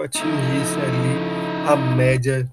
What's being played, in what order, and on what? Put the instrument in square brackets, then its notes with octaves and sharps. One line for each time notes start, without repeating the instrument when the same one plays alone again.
[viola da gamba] C#3 F3 A3 [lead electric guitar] D#4 E4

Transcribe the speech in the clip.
atingisse ali a média